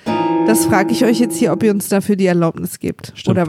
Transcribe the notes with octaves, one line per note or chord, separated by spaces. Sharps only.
E3 F3 C#4 D#4